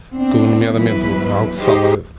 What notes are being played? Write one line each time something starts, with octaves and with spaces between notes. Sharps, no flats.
B3 C4 D4
E3 F#3 B3 E4 B4
D#4 G4 G#4 C5 D#5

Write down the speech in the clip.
que, nomeadamente algo que se fala